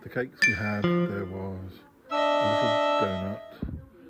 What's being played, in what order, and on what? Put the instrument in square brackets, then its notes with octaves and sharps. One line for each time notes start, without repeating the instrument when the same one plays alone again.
[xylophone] A6 D7
[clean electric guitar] F3
[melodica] D4 E6 [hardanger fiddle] D#5 E5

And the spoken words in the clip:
the cakes we had, there was a little donut,